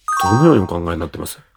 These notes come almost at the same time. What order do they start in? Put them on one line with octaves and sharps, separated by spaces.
D#6 G6 C#6 G5 A#5